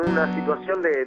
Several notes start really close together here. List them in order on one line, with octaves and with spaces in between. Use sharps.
D4 F#3 B3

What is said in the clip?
una situación de,